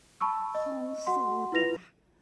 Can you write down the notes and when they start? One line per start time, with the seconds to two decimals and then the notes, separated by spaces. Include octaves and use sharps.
0.21 A5 B5 C#6 E6
0.55 D#5
1.07 F#4 F#5 C6
1.52 E4 F4 B4 A#6 F7